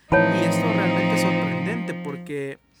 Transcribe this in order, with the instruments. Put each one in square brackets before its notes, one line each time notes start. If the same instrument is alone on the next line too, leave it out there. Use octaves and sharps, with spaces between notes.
[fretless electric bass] A2 E3 [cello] F3 [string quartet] C4 D#4 [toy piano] C#5 A5 B5